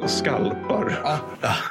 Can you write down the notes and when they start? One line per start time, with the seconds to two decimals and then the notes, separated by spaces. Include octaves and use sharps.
0.02 F#2 E3 A3 C4 G4 G5
0.33 F#4 F#5
0.63 B4 B5
0.94 D#5 D#6